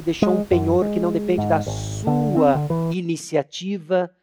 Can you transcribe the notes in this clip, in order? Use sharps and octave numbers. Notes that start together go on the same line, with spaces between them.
G#3
F#2
G#3
G#2
G#1
D3
C4
D3
E3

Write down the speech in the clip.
e deixou um penhor que não depende da sua iniciativa,